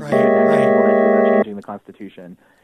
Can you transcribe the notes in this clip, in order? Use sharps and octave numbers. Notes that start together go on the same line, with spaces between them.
G#3 A#3 G4 C#5 D#5 E5